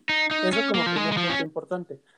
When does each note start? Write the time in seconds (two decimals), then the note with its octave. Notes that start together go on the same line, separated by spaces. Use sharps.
0.09 D#4
0.31 D#4
0.53 C#4
0.75 A#3
0.86 F3
0.96 G#3
1.12 G#3
1.17 F3
1.30 C#4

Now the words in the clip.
Eso como primer punto importante,